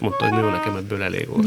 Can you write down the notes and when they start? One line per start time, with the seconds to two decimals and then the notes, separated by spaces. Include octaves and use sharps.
0.12 C#5
0.22 G#5
0.32 F#4
0.42 D#4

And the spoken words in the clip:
mondta, hogy jó, nekem ebből elég volt?